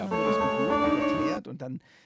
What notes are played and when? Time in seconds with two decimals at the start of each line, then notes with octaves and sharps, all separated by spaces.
0.11 A3 C#5
0.26 G#3
0.41 A3
0.70 D4 D5
0.84 D#4
0.99 D#4 C#5
1.14 D#4